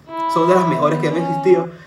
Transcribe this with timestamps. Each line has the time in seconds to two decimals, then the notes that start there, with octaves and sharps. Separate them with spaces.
0.09 E4
0.77 B3
1.11 C#4